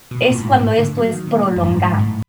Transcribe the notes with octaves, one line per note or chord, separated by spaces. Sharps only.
B2
A#2
A2
G#2
A2
D3
F#3
D#3
A#2
A2
F#2
G#2
G2
G#2
A2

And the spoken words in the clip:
es cuando esto es prolongado.